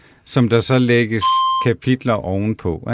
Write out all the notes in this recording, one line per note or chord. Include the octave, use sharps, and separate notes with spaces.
C6